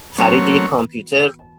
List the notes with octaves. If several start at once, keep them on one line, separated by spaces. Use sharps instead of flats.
F#3 A3 A#3 C4 C#4 C#5